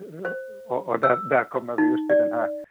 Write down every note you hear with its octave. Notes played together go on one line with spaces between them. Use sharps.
C5
E6
D#4
D5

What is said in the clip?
Eh, och, och där, där, kommer vi just till den här